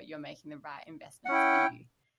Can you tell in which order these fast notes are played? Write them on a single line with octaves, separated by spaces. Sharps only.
F#5 C#4 E4 G5